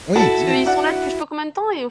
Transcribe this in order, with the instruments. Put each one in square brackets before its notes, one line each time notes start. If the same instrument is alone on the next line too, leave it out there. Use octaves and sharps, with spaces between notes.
[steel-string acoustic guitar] E4 F#4 [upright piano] A4 A5
[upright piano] D4 F#5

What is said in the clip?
Oui, Parce oui, qu'ils sont là depuis je sais pas combien de temps et au